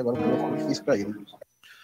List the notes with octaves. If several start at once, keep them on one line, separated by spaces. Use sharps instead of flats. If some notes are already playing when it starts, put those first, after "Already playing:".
D#3 A3 B3 D#4 F#4